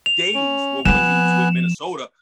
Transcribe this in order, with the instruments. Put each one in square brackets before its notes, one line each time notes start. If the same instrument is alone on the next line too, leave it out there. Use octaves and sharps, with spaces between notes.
[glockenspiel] F7
[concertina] C#4
[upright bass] F3 C4 [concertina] B3 G#5 F#6 [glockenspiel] E7